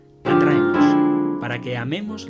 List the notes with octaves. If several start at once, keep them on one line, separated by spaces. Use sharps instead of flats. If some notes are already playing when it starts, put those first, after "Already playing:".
D3 F3 G#3 C4 F4 G4
D#4 F4
D3 F3 G#3 C4 D4 E4